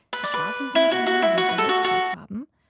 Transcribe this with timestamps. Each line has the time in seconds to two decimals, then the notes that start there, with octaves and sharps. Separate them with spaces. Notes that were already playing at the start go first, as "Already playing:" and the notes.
0.13 B4
0.24 D5
0.34 B4
0.75 E4
0.91 F#4
1.07 F#4
1.22 E4
1.38 F#4
1.49 B4
1.58 A4
1.69 F#4
1.84 F#4